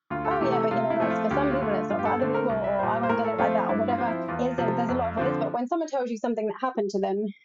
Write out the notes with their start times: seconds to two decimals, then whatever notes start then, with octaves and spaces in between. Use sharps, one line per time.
0.10 D2 F4
0.25 A4
0.31 G4
0.41 C3 E3 A3
0.51 A4
0.71 C3 F4
0.90 E4
1.00 F3 A3 C4
1.10 F4
1.30 D2 G4
1.51 F4
1.60 D3 A3
1.70 F4
1.89 G2 F4
1.99 G4
2.05 A4
2.19 D3 A3 C4 A4
2.35 A#4
2.49 C2
2.64 E5
2.79 A#2 G3 C5
3.03 C5
3.09 A2 A#4
3.25 A4
3.38 F3 A3 C4 F4
3.69 G2 E4
3.88 F4
3.98 F3 C4
4.08 E4
4.28 E2 F4
4.58 C3 F3
4.88 F2
5.17 D3 F3 C4